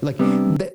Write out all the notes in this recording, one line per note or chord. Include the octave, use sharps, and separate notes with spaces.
C3 G3 B3 D4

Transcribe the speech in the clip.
Like